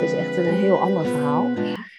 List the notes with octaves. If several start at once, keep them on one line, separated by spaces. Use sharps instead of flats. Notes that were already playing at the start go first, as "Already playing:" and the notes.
Already playing: D3 F3 G#3 C4 B4
G#3 C4 G4 C5
B2 B3 F4 G#4 C5
B2 G#3 B3 D4 F4